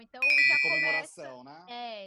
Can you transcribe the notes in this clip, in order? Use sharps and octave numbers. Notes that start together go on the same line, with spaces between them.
D#7
D7
B6